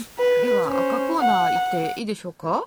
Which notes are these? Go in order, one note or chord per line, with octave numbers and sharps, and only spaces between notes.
B4
C#4 C5
F#5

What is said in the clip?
では赤コーナー行っていいでしょうか？